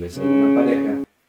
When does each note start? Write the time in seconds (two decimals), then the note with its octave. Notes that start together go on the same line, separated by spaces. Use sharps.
0.16 C#3